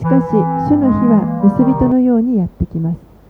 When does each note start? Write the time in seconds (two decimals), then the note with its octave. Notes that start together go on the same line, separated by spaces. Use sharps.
0.02 E3
0.20 E3
0.38 C4
0.57 G2
0.75 G#3
0.93 E3
1.11 A#3
1.31 G3
1.49 D#3
1.67 C3